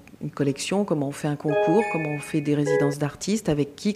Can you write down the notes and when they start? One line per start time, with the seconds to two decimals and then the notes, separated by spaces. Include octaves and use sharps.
1.48 G#4 D#5 G#5
1.79 A6 C#7 D#7
2.66 G#4 B4